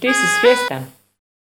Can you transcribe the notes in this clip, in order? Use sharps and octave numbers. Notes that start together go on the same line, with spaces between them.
G#4
B4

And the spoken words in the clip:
ti si svjestan